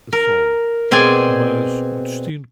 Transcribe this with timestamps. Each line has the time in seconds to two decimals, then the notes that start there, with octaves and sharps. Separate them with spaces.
0.13 A#4
0.91 B2 C4 G#4 D5 G#5